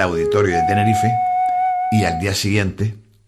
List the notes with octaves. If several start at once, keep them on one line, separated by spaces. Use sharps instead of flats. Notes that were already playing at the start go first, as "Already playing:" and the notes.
G#4
F#5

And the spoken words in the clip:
auditorio de Tenerife y al día siguiente